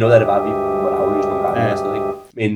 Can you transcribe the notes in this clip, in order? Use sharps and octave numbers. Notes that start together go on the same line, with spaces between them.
D2 G2 G#3 G4 E5 D#6